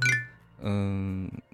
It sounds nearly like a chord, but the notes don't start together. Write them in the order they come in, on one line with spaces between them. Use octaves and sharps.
F#6 D7 C7 A6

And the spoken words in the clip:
嗯嗯，